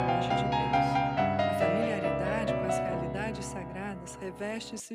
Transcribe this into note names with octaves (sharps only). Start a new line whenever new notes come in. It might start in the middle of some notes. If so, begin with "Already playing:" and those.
Already playing: C#2 B2 C5 D5 F#5 G#5
F5 G5
C#2 F5 G5
G#5 A#5
C#3 F5 G5
F5 G5
G2 E5 F#5
D#5 F5
D#3 D5 E5
D5 E5
C#2 D5 E5
C#5 D#5
B2 D5 E5
E5 F#5
C#2